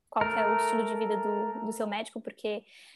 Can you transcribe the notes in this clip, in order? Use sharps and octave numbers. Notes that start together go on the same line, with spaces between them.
A3 A#4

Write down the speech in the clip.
qual que é o estilo de vida do, do seu médico, porque